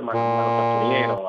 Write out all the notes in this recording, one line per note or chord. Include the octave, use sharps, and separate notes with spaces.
A#2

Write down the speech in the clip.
man- manufatturiero